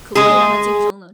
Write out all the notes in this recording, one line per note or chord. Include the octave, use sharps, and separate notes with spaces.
G#3 G#4